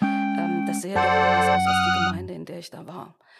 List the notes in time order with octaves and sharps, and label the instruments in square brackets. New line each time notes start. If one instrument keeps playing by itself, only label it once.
[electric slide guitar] G#3 C#4 [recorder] G5
[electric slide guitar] F#2 A5 [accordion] A4 C5 D5 [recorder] F#5
[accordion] D#6 F6 F#6